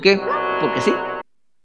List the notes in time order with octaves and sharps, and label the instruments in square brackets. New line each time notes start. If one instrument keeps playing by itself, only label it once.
[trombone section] C2 B2 F#3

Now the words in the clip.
qué? Porque sí.